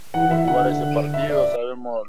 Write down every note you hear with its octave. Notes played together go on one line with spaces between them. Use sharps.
E3 F#5
E5
D3 F#5
E5
D5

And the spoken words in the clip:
por jugar ese partido, sabemos